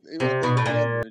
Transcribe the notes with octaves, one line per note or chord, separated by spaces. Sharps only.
C3
B2
A2
A#2